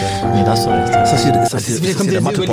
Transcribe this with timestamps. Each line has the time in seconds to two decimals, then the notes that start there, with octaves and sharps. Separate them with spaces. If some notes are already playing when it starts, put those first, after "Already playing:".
Already playing: G3 G5
0.23 A#2
0.69 A#3 F#5
0.93 F5
1.16 A#2 F5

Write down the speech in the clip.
Ja. Nee, da hast du recht. Ja. Ist das hier, ist das hier, Jetzt ist das kommt, hier der wieder die Über-